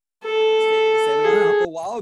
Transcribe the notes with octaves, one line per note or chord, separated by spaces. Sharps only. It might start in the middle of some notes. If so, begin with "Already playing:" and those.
A4
G#4